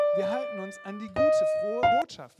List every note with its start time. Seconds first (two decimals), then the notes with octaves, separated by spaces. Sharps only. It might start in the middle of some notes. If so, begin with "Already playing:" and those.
Already playing: D5
1.16 D#5
1.83 F5